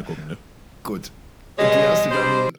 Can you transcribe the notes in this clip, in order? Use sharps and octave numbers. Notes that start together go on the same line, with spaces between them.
B2 G3 G#3 C#5 D#5
G3 D4 C5